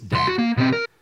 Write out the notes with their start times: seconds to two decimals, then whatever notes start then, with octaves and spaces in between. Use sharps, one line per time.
0.12 C2 C6
0.27 F#4
0.38 A#3
0.57 B2 C4
0.73 A#4